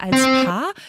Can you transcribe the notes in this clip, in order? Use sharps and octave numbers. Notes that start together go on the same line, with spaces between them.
C4